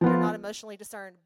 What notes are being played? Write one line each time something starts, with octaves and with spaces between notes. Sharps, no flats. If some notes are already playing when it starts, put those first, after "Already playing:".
F3 B3 F4